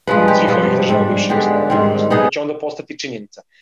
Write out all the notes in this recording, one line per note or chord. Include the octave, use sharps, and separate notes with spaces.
G2 F3 G#3 B4
G4
G2 F3 B3
G#2 G3 D4
D3 G#3 B3 D4 G4
G#2 D#3 G3 C4
D#3 B3 D#4 G#4